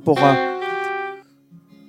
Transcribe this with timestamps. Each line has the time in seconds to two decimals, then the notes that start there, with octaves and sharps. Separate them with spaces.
0.16 C4 F#4
0.62 G4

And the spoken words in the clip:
pour, euh,